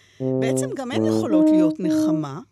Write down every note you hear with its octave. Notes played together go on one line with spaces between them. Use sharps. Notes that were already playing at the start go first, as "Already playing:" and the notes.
C3
A2
D#4
D#4